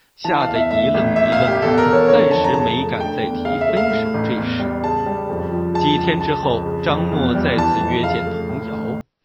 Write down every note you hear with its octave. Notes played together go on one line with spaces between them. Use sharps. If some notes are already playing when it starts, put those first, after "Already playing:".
E3 A5
F5
E2
E5
A2 E5
A1
E2 E5
F5
E1
G4
E2 A4
A#4
E1
C#5
D3 C#5
F2 A5
A#5
C#3 A5
A3
D3 G5
E2
C#3 F5
E5
A3
F5
A2
A1
E2
G3
C#3 A5
G3
F2
F3
C#3 A5
C#2
C#3 A5
F2
C#3
F2
E2
G3
E3 A5
F2
C#3 F5
A3
A2
A1